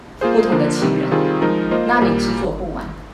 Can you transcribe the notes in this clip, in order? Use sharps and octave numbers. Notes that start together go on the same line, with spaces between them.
A#3 F4 G#4 C5
D3 F3 A#3 D4
C3 D#3 G3 C4
D#3 G3 C4 F4 G#4
F3 G#3 D#4 A#4 D#5
A#3 F4 C5 D#5
A#2 G3 A#3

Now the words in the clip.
不同的亲人，那你执着不完，